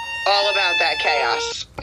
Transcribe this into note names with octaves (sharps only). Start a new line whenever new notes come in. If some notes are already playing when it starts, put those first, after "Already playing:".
Already playing: A#5
A5
A#4